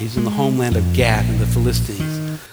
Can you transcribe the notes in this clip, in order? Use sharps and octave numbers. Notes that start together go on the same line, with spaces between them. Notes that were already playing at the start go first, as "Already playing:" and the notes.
G#3
F2
A#1
D#3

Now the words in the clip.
He's in the homeland of Gath and the Philistines.